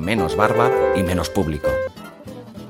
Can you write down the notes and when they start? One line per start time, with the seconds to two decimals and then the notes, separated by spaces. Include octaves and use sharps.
0.17 G4
0.29 A4
0.41 C5
0.54 A4
0.64 G4
0.72 B4
0.81 C5
1.64 C5